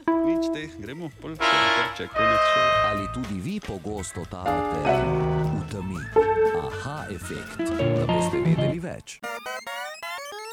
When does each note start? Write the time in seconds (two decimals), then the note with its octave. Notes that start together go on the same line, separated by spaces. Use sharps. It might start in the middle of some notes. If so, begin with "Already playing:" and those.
0.08 E4
1.41 C#4 D4 E4 F4 A#4
2.16 A3 C5 D#5
4.46 D4 G#4 F5
4.85 C3 F#4 E5 F#5 D#7
5.02 G#1 D#3
6.16 A4
7.59 E4
7.79 A#2 D3 F4 A#4 C#5
8.09 F3 F4 D#5 A5 A#5
8.33 F4
8.45 E3
8.57 F#2 C#3 F4 D#5